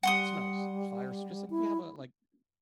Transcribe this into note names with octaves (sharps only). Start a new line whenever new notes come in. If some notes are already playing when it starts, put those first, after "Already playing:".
G3 F#5 C6 D#6
E4